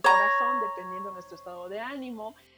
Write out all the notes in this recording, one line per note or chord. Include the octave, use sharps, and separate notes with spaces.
C#5 A#5